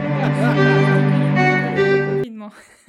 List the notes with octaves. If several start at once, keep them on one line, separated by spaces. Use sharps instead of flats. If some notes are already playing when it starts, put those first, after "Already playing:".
Already playing: D3 G3 B3 D4
G4
F#4
G4